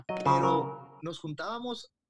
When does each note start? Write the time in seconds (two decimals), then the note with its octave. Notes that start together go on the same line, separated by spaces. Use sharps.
0.09 F#3 D#5
0.26 C#3 C5
0.43 F#3 A#4